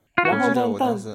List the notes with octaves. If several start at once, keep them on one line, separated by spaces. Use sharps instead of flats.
F4
F#4
C#4